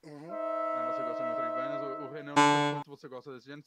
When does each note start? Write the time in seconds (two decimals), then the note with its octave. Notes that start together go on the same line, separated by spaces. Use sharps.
0.30 D#4 C5 E5
2.36 D3